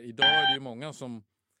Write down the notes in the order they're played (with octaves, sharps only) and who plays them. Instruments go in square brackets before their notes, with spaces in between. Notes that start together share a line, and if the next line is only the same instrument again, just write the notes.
[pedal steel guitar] G5